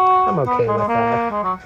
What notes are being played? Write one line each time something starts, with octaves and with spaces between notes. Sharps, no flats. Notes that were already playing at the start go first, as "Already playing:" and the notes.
Already playing: F#4
B3
G#3
G#3
A#3
G#3
F#3